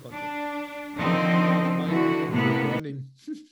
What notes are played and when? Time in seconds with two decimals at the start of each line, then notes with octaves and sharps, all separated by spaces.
0.12 D4
0.97 D3 D#3 F3 C4 D#4
1.86 D3 E3 F#4
2.30 A2 C3 A#3 B3